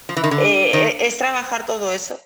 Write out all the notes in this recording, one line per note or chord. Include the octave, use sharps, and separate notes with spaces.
F3
E3
D#3
D3
D#3